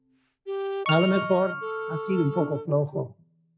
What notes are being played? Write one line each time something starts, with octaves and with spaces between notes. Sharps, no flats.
G4
D#5 C#6 F6
A4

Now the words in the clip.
A lo mejor ha sido un poco flojo